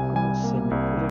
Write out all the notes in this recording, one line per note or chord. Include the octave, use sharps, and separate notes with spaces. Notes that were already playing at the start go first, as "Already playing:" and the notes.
Already playing: C2 C3 G#5
G3 G#5
A#3
C2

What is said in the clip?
como se me ocurre